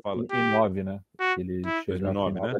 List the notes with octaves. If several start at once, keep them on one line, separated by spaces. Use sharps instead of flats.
G4
F#4
E4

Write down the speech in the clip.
Fala... 2009, né? Que ele chegou 2009, na né?